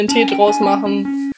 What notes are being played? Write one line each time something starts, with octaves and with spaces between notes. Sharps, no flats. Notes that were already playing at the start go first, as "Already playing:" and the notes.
C#4 A5
G#5
G5
G#5
D4
C4
C#4
C#4
C#4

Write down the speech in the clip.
einen Tee draus machen.